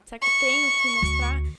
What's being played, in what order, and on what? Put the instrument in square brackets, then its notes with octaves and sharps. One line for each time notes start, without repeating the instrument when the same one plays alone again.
[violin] C#6
[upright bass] D2